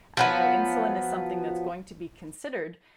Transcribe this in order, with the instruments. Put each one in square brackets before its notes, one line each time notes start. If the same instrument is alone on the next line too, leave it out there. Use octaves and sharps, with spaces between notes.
[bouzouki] F3 F#3 B3